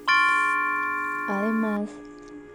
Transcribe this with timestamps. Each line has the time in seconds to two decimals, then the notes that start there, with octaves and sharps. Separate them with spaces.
0.08 C6 C#6 F6 A6 D7